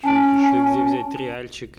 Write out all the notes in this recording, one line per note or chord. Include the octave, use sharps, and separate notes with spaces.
C#4 G#5 A5 D7